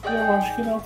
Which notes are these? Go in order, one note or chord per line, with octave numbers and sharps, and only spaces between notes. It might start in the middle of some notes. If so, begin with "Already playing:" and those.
D#4 G#4 D5 G5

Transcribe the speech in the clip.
Eu acho que não.